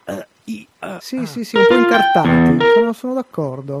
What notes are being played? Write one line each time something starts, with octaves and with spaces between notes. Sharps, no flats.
A#4
F4
G5
E2
A#4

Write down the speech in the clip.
eh, i- eh, Sì, ah. sì, sì, un po' incartati, sono, sono d'accordo.